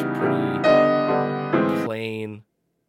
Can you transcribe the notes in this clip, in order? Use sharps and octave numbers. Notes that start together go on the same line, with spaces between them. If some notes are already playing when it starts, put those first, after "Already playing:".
Already playing: C#3 E3 G3 B3 D#4
C#3 E3 G3 B3 D#4
D3 G3 B3 D4 D#5
D3 G3 B3 D4
A2 E3 G#3 C4